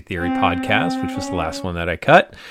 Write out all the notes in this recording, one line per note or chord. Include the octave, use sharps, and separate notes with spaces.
C4
C4
C#4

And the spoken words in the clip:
theory podcast, which was the last one that I cut.